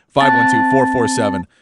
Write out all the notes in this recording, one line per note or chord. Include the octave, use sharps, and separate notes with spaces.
C4 A5 A6